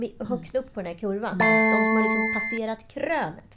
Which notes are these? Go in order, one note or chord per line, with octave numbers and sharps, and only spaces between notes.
A3 A6 C7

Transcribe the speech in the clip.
högst upp på den här kurvan. De som har liksom passerat krönet.